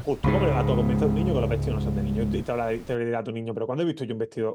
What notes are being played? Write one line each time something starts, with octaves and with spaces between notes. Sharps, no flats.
C#2 G#2